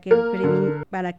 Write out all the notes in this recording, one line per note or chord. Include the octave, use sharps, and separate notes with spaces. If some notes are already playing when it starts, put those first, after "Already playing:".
A#3 A#4
D3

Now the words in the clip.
que, para